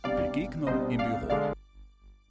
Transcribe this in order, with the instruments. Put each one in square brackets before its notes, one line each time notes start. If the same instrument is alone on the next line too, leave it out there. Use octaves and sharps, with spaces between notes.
[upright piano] C2 B2 G3 D4 [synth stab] D5 F5
[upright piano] C2 B2 G3 D4 [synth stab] C5 D#5
[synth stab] D5 F5
[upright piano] D3 G#3 [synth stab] D5 F5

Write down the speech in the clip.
Begegnung im Büro